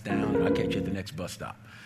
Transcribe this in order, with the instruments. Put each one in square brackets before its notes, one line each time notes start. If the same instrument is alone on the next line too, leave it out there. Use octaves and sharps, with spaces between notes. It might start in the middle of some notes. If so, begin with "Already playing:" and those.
[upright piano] C#2 C#3 F3 A#3 [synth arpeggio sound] F4
[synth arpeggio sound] G#4
A#4
[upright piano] C#2 C#3 F3 A#3 [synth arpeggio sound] B4